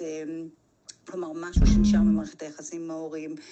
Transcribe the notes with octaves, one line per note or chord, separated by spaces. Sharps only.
D#3
A3
G#3